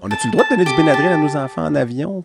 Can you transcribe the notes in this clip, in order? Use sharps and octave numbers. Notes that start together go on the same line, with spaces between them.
A5
A5
G4
A5